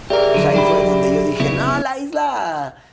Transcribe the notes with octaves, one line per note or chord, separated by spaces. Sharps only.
G4 G#4 A#4 D5 E5
D3 F#3
F#3 G4 B5
C#3 B3 E4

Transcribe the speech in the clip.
pues ahí fue donde yo dije, no, la isla